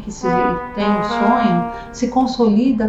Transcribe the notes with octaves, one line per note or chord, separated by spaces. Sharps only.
B3
G#3
A#3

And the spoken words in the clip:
que se tem o sonho, se consolida